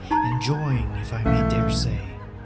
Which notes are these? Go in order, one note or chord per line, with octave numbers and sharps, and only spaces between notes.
D#4 A5 A#5
B1 E3 A3 C#4 F5